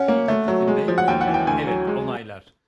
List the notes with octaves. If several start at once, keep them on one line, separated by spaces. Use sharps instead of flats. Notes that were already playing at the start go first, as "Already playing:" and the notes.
Already playing: C#4 F#5
A#3
A3
F#3
G#3
F3
F#5
D#2 G5
F#5
E3
G5
D2 G#5
F#3
G#3